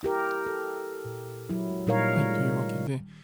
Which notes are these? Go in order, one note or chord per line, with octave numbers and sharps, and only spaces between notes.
E4 G4 A#4
A4
F#3 E4
A#2 G3 D#4 A#4 C#5 F5
G#3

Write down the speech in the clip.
い、というわけで、